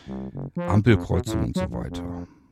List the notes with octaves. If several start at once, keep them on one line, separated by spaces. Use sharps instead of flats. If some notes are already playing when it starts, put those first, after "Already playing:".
C2
F#1
F3
F2
B2
A2
F#3
A#1
F2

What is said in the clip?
Ampelkreuzung und so weiter.